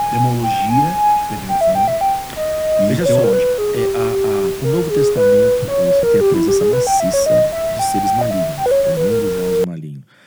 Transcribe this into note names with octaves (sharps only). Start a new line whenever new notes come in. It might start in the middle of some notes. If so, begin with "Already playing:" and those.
Already playing: G#5
G5
G#5
G5
E5
G5
E5
G5
D#5
B4
C#5
A#4
B4
G#4
G4
G4
G4
A#4
G#4
B4
C#5
C#5
A#4
G4
E4
G4
G#4
B4
G5
E5
C#5
D#5
E5
G5
G5
D#5
E5
G5
B4
C#5
C#5
B4
A#4
A#4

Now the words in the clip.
demologia pentecostal e Veja teológica? só, é, a- a- o Novo Testamento, você tem a presença maciça de seres malignos. O mundo jaz o maligno.